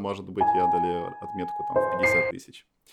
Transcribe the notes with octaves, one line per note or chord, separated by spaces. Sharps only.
G#5
C5
C7